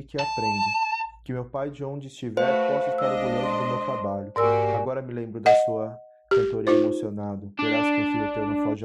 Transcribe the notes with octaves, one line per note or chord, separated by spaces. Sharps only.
A5
A3 F#4 B4 C5 F5
G#3 D4 D#5 E6
C6
G#2 A#3 F#4 G4 A#4 D5 G#5 E6
D#5 F#5
G4
D#4 F4 C5
D4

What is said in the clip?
e que aprendo. Que meu pai, de onde estiver, possa estar orgulhoso do meu trabalho. Agora me lembro da sua cantoria emocionado. Verás que um filho teu não foge